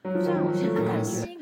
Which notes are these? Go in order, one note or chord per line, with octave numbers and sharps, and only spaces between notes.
F#3
F3
D#3
F3
F#3
A3
A#2
A2
A#2